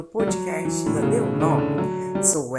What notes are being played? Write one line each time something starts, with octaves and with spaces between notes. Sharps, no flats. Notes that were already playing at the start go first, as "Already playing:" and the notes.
G3
F#3
E3
A2
B2
C#3
D3
C#3
D3
F#3
G3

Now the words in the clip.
o podcast da Deu Nó. Sou